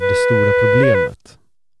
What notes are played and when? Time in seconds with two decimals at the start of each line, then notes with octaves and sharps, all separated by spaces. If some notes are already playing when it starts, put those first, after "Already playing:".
Already playing: B4
0.83 C#5
0.94 B4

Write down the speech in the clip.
det stora problemet.